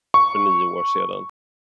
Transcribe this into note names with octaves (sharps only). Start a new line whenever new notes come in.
C#6